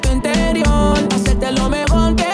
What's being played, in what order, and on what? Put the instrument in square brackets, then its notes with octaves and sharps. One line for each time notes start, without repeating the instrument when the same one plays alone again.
[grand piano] A#3
A3
G3
A3